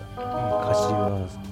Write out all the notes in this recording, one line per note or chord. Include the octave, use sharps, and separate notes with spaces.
B3
D#4
G#3
G#3
B3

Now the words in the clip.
うん。柏